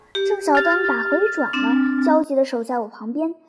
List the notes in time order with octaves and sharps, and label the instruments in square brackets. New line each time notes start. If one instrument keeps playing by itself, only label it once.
[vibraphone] G4
[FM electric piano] F6 A6
[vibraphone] C4 D4